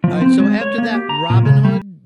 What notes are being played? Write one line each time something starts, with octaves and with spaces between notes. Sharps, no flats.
F3
C4
G#3
C#5
A#3
G4
A#5
A#2
C#3
G3